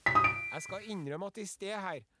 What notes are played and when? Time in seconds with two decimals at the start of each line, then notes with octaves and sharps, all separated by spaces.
0.06 B6
0.15 D#6
0.24 D7